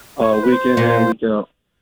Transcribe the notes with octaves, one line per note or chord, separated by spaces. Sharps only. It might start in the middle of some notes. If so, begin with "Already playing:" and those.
C#5
C5
B4
C5
A#2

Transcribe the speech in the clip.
uh, week in and week out.